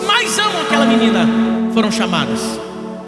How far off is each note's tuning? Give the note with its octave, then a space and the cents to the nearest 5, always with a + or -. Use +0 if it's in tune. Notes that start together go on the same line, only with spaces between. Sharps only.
A#3 -40